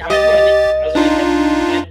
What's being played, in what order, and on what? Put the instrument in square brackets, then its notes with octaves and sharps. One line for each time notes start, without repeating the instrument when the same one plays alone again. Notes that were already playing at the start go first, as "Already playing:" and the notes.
[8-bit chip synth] G4 A6 [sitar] D#5
[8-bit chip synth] D4 D#4 F4